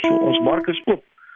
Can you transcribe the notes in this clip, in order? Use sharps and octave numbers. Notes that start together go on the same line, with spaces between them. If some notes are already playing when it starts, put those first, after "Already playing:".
E4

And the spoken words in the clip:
So ons mark is oop